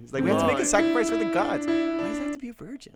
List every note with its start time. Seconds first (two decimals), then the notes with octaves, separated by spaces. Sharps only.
0.18 C4
0.49 D4
0.78 E4
1.09 E4
1.38 D4
1.68 E4
1.99 D4